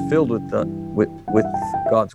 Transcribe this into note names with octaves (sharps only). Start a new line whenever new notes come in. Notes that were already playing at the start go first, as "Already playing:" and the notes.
Already playing: F#2 C#3 E3 G5
G2 E3
G2 E3 F#5
E5
F#5
G5
A5
G5
E5